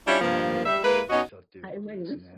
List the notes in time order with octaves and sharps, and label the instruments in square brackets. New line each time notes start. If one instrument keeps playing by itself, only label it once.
[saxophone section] G3 C#4 D4 E4 F4 C#5
G2 F3 A#3
G3 E5
G#3 A#3 E4 B4
B2 C#4 D#4 F#4 D#5